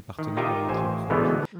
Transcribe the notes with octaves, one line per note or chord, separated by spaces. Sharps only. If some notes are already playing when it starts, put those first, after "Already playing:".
D#3
D#4 F4 G4 A#4 D#5 E5
A1 C5 G#5
B2 D3 E3 G#3 A3 B3